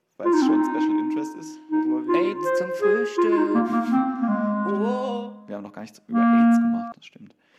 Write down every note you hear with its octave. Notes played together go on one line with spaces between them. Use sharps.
F4
D#4
C4
D#4
D#4
F4
C5
G#4
F4
F4
D#4
A#3
A#3
C4
A#3
G#3
A#3